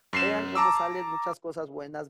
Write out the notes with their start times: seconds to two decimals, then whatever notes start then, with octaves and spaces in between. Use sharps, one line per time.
0.13 F#2 C7 E7
0.55 A5 A#5 D6 E6